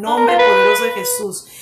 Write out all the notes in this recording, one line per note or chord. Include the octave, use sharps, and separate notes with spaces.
D4
A#4
F4
B4